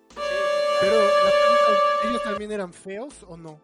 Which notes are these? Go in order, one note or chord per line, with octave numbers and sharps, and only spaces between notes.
C#5 D5